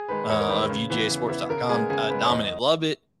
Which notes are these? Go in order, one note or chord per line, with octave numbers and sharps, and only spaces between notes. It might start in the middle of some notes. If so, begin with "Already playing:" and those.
Already playing: G#4
D#3 G#3 B4
E2 C#5
A#4
D#3 G#3 B4
C#3
E3 B3 E4
C#3
E3 B3 E4
C#3 A#4
G#3 B3 G#4
C#3 G#4
G#3 B3 B4
C#5
E2 D#5
D#5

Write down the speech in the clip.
uh, of UGASports.com. Uh, Dominic Lovett,